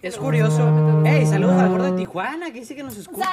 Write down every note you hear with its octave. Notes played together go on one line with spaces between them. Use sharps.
D#3
F#3